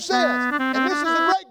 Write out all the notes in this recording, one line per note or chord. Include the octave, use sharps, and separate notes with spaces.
B3
D4
C4
C4
D4
E4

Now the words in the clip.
says. And this is the great